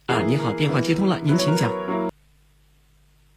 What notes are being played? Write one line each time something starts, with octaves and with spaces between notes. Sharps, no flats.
E3 A#3 E4 G#4
A#4
E3 B3 E4
F#3 B3 E4 B4
C#5
A#4
F#3 A#3 E4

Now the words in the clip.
啊，你好，电话接通了，您请讲。